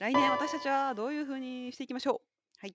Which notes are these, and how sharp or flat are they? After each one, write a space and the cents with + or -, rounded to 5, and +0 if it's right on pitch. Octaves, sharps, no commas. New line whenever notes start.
D5 -20 B5 +25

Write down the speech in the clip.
来年私たちはどういうふうにしていきましょう？